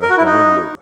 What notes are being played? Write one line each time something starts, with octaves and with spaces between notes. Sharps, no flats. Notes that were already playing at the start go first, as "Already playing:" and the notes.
A#4
F#4
E4
D#4